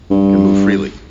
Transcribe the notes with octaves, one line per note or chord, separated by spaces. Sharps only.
G2